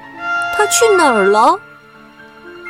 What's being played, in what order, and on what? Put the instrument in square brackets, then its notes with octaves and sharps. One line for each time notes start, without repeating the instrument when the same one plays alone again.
[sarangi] F5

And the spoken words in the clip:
他去哪儿了？